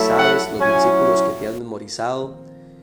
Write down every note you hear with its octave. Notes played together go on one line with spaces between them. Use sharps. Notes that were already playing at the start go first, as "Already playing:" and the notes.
Already playing: F#3 A3 E4
F#5
F#3 C#4 E4 G#5